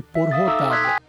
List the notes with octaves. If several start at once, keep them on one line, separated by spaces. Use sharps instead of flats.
E5
E5 F5 D#6 A6
D#4 A4 A#5 D6 E6
C6 D#6 F6 F#6 G#6 B6
G5 G#5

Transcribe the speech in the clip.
por rodada.